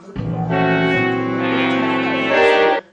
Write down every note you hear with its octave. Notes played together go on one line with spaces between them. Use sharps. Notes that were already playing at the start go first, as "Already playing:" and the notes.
A#1 E3
A3 C4 C#4 F#4
A#1 E3 F#3 C4
C3 F3
A3
D4 D#4 G4 A#4 C#5